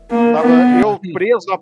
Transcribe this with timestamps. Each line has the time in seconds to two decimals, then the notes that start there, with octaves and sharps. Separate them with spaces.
0.11 A#3
0.38 B3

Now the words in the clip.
Tava é, eu preso.